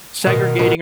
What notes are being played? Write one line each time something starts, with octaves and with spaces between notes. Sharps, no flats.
B2 D#3
B2 D#3